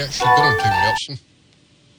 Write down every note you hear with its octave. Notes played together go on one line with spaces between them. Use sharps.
F#4 B4 A5
A4 D6
G5
A5 A#5